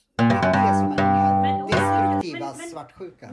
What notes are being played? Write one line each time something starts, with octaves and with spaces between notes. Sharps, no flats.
A#2
G2
F#2
G2
G2
F#2
G2